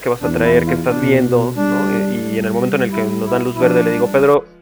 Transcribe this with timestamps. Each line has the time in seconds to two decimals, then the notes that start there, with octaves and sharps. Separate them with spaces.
0.22 E2 D4
0.44 E4
0.67 F4
0.89 B2 D4
1.56 G3 D4
2.25 G3
2.92 E4
3.26 E4
3.56 E4
3.60 F3 D4
3.94 G3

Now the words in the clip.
¿Qué vas a traer? ¿Qué estás viendo? ¿no? Y, en el momento en el que nos dan luz verde, le digo, Pedro,